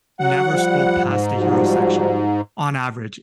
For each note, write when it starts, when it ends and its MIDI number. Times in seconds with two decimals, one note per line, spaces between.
0.20 0.45 54
0.20 1.03 78
0.51 1.14 53
0.51 1.14 55
1.04 2.41 44
1.37 2.26 53
1.37 2.26 55
1.37 2.26 66